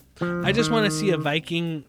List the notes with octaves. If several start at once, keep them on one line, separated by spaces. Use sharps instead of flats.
F3
C#2
D#3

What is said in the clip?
I just want to see a Viking